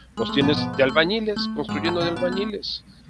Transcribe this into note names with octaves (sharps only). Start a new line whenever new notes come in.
G#3
A3
G#2 B2 F3 B3
B2 B3
A3
A3
A3
G#2 F#3 G#3
A3
C#3 C#4
B2 B3
A3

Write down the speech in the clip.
los tienes de albañiles, construyendo de albañiles.